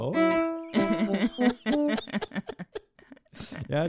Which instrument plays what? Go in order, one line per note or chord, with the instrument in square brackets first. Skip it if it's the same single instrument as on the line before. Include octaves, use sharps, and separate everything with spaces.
[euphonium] F#3 [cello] E4
[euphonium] G3 [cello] E4
[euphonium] G3
B3
D4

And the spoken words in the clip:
aus? ja,